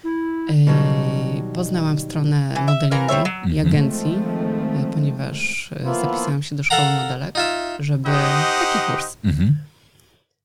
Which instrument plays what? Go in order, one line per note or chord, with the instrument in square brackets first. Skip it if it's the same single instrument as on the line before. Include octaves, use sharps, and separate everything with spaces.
[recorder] E4
[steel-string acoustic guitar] B2 D#3 F#3 G3
[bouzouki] E3
E5
E3 A#4 F5 A#5
G3 C5 C#5 E5
F#3
[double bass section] D#3 F3 G#3 A3 C4
[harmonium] F3 A#3 B3 E4 F4
[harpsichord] A4 A#4 F5 F#5 A#5
D#4 F4 E5
[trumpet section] D#4 G4 C5 D#5 F#5